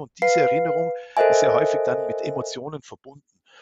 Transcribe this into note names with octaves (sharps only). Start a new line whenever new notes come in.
B4 F5 C7
A4 A#4 C5 D#5 E5 G#5